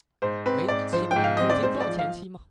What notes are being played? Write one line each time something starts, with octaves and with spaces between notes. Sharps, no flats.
G#2 C5
C4 B4
G#2 D5
F3 C5
G5
G#2
F5
C4 D#5
D5
G#2 C5
D5
F3
F5